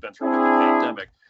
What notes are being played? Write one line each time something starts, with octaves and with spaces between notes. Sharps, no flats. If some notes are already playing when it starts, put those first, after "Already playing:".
C4 D4 E4 G#4